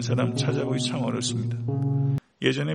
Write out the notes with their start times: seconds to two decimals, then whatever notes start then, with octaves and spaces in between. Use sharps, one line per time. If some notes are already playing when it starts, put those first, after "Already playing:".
Already playing: A#2
0.10 B2
0.23 B2
0.36 C#3
0.49 B2
1.28 A#2
1.68 C#3